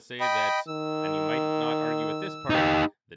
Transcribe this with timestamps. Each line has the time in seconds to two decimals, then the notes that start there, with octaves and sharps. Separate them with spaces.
0.20 D#5 G5 B5
0.68 D#3 E6
2.50 D#4 G4